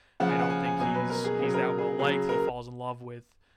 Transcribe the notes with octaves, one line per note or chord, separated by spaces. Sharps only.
C#3 F3 F#5
G#5
F#5
G#5
G#5
B2 F#3 G#5
B4
A#4
G#4
C#3 F#3 G#4
A#4
G#4
C#3 F#3 G#4
A#4